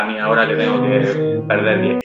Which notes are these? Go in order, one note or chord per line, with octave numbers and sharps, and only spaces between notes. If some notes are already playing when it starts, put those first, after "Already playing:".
D#3
D#3
B3
C3
D#3
D#3
A2
A2
F#3
B3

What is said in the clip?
a mí ahora que tengo que perder 10